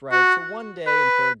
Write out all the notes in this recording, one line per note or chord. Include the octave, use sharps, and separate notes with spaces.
F#4
B4